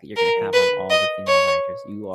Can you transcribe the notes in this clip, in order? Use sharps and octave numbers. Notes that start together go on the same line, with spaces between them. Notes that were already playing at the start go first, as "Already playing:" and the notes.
A#4
B4
D#5
C#5